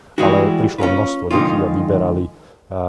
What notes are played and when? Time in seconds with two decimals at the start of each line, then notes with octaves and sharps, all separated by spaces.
0.18 E3 G3 G#3 E4 F#4
0.78 C#4 F4 A#4 B4
1.31 F2 G#2 D3 D#3 D#4 F4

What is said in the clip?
ale prišlo množstvo detí a vyberali